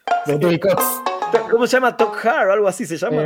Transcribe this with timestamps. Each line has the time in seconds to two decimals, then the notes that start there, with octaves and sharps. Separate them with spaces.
0.07 F5 G5
0.77 B3 C5
1.06 F#4 C#5
1.22 G#4
1.35 A3
1.99 G#3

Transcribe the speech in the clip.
de Dewey Cox. ¿Cómo se llama? Talk Hard o algo así se llama.